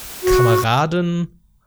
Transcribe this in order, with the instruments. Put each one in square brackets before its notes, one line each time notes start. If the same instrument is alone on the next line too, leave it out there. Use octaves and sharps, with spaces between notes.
[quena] F#4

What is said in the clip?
Kameraden.